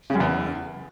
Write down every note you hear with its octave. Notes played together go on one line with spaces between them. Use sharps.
C#3
F#2
E2